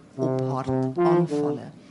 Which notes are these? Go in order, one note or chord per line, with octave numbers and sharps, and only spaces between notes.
C3
C3
F3
D3